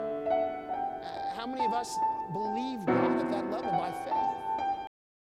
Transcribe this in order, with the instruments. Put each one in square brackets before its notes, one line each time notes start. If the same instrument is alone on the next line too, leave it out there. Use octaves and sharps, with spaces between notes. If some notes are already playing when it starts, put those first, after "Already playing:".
Already playing: [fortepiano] D3 A3 [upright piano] E5
[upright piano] E5
F#5
F#5
G5
G5
A5
A5
G5
[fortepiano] E2 B2 F#3 C4 [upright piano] F#5
[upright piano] G5
F#5
A5
G5
G5